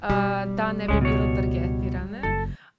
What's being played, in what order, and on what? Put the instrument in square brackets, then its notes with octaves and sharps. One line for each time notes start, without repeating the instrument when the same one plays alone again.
[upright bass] B2 [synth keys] G3
[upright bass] C#2 A2 [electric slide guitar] G#3 C#4
[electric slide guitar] B2 C#5
[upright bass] F#1 F#3 [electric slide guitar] A4